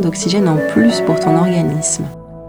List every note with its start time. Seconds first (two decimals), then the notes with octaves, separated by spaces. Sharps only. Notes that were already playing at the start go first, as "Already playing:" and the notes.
Already playing: G3
0.22 A3
0.39 B4
0.55 C#4 D5
0.72 D5
0.89 F#3 E5
1.07 E5
1.23 F#4 F#5
1.40 E5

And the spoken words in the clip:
d'oxygène en plus pour ton organisme.